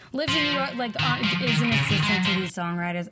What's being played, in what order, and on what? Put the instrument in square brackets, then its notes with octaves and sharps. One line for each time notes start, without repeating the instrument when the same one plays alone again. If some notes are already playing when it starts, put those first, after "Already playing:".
[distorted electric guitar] F3
D#3
F3
D#3
C#3
D#3
G#3
F#3
F3